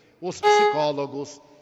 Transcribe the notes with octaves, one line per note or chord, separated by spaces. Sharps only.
G#4